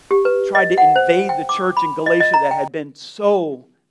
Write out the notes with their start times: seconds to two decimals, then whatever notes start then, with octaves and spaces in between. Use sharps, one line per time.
0.11 G4
0.25 B4
0.55 D#5
0.78 F#5
0.96 C5
1.29 G5
1.49 D6
1.77 B5
2.06 D#5
2.20 D#5
2.34 A#5
2.51 G5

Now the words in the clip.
tried to invade the church in Galatia that had been so